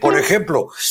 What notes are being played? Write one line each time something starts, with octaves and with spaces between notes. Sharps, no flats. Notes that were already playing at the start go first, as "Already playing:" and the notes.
E4 G4 G#4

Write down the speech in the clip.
Por ejemplo,